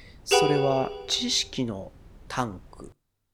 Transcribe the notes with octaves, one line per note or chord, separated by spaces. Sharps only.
G4 G#4 B4 F#5 G5 B5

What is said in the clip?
それは知識のタンク、